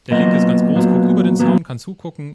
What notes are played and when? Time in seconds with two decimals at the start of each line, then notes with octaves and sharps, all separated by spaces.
0.11 A#2 F#3 B3 D#5
0.75 A#2 F#3 B3
1.40 A#2 F#3 B3